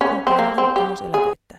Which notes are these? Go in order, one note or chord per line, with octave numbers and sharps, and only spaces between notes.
C#4
C4
A#3
C4
G4
G#4